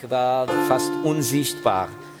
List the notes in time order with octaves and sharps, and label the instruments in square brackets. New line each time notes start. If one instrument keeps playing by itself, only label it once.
[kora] D3 D4 [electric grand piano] F4 [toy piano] A4 C5 A5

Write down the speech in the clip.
war fast unsichtbar